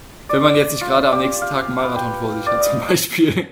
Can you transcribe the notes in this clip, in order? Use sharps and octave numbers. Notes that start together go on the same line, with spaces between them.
D5
F4
G4
F5
B4
G5
D5
D#5